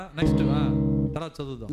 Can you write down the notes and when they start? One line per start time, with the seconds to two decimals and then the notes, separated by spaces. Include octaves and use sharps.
0.22 C#2 D#3